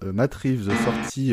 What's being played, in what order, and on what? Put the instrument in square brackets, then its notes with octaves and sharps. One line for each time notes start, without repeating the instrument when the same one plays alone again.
[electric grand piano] C#2 A#2 B6 [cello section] D3 G3 A#3 [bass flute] A3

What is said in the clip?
Matt Reeves sorti